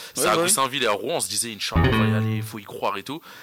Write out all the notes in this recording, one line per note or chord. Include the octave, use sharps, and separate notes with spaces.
E2
C3
A2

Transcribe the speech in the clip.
c'est à Goussainville et à Rouen on se disait Inch'Allah on va y aller il faut y croire et tout.